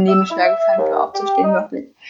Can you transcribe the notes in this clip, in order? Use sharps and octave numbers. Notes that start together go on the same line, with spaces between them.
E6
E4
E5
D#2
G4
D#4